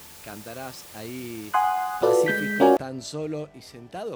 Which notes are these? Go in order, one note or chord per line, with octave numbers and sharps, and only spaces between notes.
F#5 G#5 C6 D#6 F#6
F4 F#4 A4 B4 D5
G#3 G6 B6
C#4 F4 F#4 A#4 D5 G#5